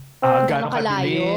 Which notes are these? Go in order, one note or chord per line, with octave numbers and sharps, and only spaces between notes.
C4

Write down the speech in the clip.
ah, gaano Gaano kalayo.